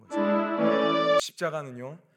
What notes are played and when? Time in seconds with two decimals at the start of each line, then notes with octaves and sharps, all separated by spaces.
0.12 G#3 D4 E4
0.57 E3 A3 C#4 D5